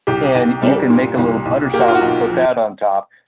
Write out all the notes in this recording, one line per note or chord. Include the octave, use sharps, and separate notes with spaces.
C2 G4
C2
G3
A#2
C2
C2
A#3 G4
F#4
F4
F#4
B1
F3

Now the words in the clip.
And you oh. can make a little butter sauce and put that on top.